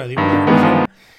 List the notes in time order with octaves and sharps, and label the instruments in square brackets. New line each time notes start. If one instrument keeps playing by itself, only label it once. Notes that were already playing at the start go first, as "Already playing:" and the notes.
[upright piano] G2 [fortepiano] D#3
[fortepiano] D3
[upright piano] D#3 G#3 B3 [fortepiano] E3
[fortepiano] F3